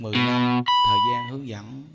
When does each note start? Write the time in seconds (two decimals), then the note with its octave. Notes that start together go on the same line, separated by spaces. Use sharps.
0.15 B2
0.68 B5